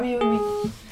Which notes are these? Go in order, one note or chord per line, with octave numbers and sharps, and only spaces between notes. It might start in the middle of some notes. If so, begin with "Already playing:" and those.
G#4